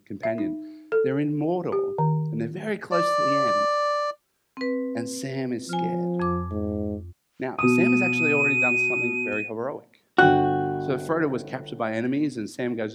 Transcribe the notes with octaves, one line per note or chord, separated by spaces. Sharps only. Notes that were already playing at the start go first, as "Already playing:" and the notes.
E5
D#4
A4
G4
D#3
D5
C4 B4
F3 G#5 F6
F2 D6
G#2
B2 D#6 D#7
G1 F#4 G5 F#6